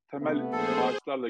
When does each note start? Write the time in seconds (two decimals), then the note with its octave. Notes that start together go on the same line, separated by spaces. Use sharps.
0.22 C3 A3 B3
0.52 A#1 G#4 A4 C5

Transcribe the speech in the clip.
temel maaşlarla